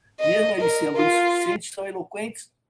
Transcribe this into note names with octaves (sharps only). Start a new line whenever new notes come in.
D#5
A#4
F4